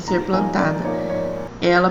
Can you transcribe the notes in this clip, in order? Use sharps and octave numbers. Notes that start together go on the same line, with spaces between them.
G#2 A#5
F3 A#3 D#4 G#5
G#2 D5
F3 A#3 D#4 C#5
G#2 C#5